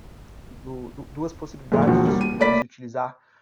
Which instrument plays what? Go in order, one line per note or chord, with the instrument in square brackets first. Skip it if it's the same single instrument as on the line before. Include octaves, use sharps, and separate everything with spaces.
[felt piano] F#2 A#2 D#3 G#3
E1 D#2 F3 F#4
G3 A#3
D#7
A3 A#3 D5 B5 B6